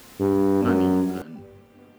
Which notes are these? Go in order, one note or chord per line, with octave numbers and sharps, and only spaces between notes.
G2
F#2